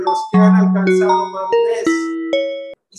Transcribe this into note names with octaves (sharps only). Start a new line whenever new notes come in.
A5
F#3
F#4
A#5
A#4
E4
C#5